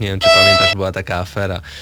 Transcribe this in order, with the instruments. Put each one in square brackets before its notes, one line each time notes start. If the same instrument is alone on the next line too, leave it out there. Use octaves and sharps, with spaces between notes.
[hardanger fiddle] E5